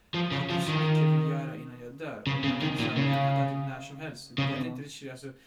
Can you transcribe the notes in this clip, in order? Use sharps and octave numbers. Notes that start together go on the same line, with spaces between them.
F3
C#3
F3
D#3
C#3
C#3
D#3
A#2
C#3
C#3